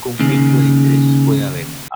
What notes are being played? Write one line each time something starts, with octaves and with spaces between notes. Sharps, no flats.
D#2 C#3